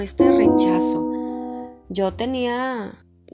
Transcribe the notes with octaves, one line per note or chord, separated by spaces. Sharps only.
C#4 F4
B3 D#4